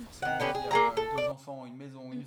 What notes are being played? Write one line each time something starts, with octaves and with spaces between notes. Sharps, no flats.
D#3 F#5
D3 B3 C#4 G4
G#4
A#3 G#4 A#5
A4
D5